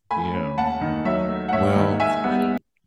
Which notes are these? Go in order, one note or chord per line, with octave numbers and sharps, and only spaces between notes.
A3 G#5 B5
C#4
D#2 F#5 A5
D#3
F#3 C#5 E5
A3
F#5
G#2 C#5 E5
D#3
G#3 E5 G#5
B3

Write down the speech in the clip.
Yeah. Well, it's funny.